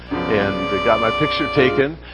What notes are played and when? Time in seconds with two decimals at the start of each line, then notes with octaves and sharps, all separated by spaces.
0.11 F#2 C#3 F3 B3 F4 D5
1.55 G#2 G#3 D4 F4